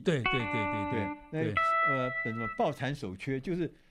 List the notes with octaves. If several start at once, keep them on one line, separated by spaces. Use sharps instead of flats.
F#4
D4
E5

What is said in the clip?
对对对对对。那呃，本什么抱残守缺，就是